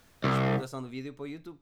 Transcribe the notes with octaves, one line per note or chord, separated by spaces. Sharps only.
C2